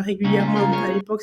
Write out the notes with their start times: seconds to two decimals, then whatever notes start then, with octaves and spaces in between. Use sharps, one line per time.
0.24 C#3 A#3 C#4 D#4
0.40 C#4 F4
0.56 F4 A#4
0.73 G#4 C#5